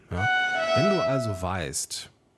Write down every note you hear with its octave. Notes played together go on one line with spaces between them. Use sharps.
F#5
E5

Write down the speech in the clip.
Ja? Wenn du also weißt,